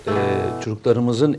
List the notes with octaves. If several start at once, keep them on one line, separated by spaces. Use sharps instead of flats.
B2 E3 A3